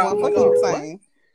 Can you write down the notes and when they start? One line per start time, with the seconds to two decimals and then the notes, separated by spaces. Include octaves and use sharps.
0.11 G#4
0.36 B4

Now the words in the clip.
I'm like, fuck you oh, the what?